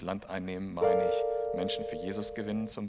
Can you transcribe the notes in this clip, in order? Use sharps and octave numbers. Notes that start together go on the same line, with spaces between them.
A4 A#4 D5 F5